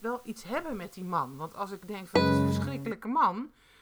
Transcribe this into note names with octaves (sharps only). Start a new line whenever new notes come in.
F#2 C#3 G#3 B4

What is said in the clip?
wel iets hebben met die man. Want als ik denk van het is een verschrikkelijke man,